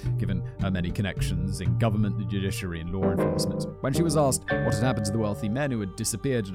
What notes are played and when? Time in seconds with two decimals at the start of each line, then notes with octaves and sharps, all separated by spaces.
0.03 B2 F4
0.59 D3 E3
0.89 B3
1.17 A1 C#3
1.65 A#2
3.02 E3 G3 B3
3.17 D3 D#3 F#3 G#3 B4 C5
3.94 D#2 D#3 G3
4.48 C#2 D3 C#5 F#5 G6 A6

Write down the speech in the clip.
given her many connections in government, the judiciary, and law enforcement. When she was asked what had happened to the wealthy men who had disappeared at